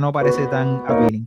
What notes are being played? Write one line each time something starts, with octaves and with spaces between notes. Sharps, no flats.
B3 F#4 B4
A#3 D#4 A#4 C#5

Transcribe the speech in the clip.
no parece tan appealing.